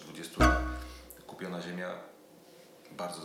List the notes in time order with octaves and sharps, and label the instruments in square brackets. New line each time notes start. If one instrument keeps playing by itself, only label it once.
[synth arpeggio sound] B1 D#4 E5 F5 C#6 F#6